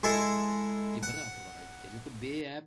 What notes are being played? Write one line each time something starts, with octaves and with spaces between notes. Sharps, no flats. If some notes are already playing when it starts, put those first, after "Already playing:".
G#3 E4 G#4 A4 E5
F#5